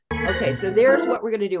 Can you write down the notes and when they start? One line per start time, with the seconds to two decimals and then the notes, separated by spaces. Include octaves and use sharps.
0.11 D#2 A#3 A4 G#5 B5 C#6
0.28 C5 F#6 A#6
0.45 B2
0.59 F#5
0.71 G#3
0.88 E4 F4 A4 B4 F5